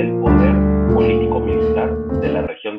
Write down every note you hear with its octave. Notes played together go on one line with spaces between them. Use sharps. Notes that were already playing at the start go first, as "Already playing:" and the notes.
Already playing: A#2 F3 A#3
D2 D3 G3 D4
A#2 A3
D#2 D#3 A3
D#2 D3 A3 C4
D4